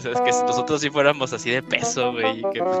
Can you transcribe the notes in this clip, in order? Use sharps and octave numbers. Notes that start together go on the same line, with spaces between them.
B3
A#3
B3
C4
G3
F3
F#3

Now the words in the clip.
sea, es que si nosotros sí fuéramos así de peso, güey, y que pues